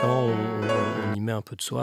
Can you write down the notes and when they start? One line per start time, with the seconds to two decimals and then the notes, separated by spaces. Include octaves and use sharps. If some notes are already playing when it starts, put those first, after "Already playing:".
Already playing: A3 C#5
0.28 F#3
0.62 A2 B4
0.69 C#5
0.76 B4
0.96 A2